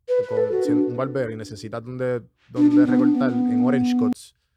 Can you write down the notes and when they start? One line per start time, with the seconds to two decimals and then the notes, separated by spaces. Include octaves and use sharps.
0.09 B4
0.23 B4
0.37 A4
0.52 F#4
0.66 D4
2.57 D4
2.71 D4
2.86 B3
3.00 D4
3.15 B3
3.29 B3